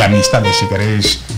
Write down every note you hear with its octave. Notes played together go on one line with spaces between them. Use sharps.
C5
A#4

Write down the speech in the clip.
amistades, si queréis